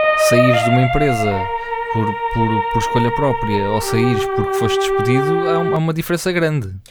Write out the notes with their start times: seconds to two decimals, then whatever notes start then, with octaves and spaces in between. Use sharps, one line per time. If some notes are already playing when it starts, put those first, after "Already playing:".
Already playing: D#5
0.53 F5
1.36 A#4
3.86 G4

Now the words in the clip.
Saíres de uma empresa por, por, por escolha própria ou saíres porque foste despedido, há, um- uma diferença grande.